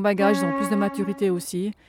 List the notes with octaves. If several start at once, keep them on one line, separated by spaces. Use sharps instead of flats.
C#4